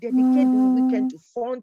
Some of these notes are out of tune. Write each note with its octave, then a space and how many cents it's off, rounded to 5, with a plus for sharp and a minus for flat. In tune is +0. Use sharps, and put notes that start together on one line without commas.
C4 -35